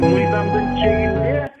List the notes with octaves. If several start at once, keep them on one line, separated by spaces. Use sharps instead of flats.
G2 E3 F3 B4 G#5
F#1 B3 G5
E2 A4 E5
C#3 B4 C#5 E5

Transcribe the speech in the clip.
мыйзамдын чегинде